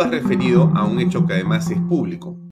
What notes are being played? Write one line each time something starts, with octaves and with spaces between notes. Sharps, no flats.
B3
G3
F#3
F3
E3
D#3
G3
F#3
F3
F#3
E3
F3
E3
F3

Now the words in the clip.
has referido a un hecho que además es público.